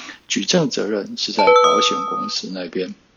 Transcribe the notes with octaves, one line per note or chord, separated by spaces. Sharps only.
A5
B4
E6
D#6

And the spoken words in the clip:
举证责任是在保险公司那边，